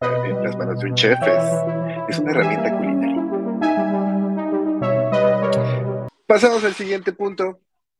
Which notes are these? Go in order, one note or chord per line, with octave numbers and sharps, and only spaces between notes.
B2 B4 D#5
B2
G3
B2
B2
B2
B2
B2
G5
E3 C#5 E5
E3
E3
E4
E3
E4
E3
E3
G3 E5 G#5
A#3
G3
C#4
A#3
E4
G3
A#3
D#4 E5 G#5
G3
G3
G3
G3
D#4
G3
D#4
B2 C#5 E5
B2
G3 B4 D#5
G3
G3 A#4 C#5
B2
B2
G3